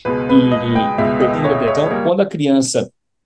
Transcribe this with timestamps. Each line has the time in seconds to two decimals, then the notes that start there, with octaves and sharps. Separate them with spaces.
0.05 C#2 B2 G#3 B4
0.29 B4
0.51 D#5
0.75 G5
0.98 C#2 B2 G#3 E5
1.21 D#5
1.45 C#5
1.68 C#5
1.91 G3 A#3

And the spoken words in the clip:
e prestando muita atenção. Quando a criança